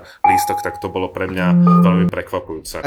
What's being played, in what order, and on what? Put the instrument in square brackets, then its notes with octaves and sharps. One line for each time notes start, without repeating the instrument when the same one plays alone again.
[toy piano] G#5
[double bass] F3
[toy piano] A4